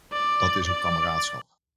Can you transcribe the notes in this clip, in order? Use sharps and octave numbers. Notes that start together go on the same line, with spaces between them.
D5
D5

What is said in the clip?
dat is ook kameraadschap.